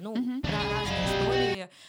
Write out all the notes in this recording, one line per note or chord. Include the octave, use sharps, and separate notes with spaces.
D#2 C#3 D4 G#4
C2 G#4 B5
F#1 F#3 F4 D5 D#5 F5
B1 B2 G4 G5
F#4 F#5